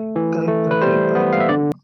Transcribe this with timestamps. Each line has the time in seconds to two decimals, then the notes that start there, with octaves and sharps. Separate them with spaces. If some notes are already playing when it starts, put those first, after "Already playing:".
Already playing: A3
0.16 E3
0.48 A3
0.71 B4
0.82 G3 C5
1.15 B3
1.33 F5
1.40 E5
1.49 D3 D5